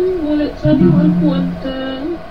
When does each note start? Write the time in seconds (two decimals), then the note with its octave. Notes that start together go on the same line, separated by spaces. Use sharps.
0.65 C#3
0.73 C4
0.80 F#3
0.88 D3
0.96 F3